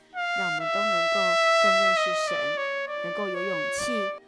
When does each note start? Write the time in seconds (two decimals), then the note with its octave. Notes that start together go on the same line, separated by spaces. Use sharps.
0.15 F5
0.60 E5
1.97 D#5
2.28 D5
2.57 C#5
2.88 D5
3.34 C#5
3.79 D5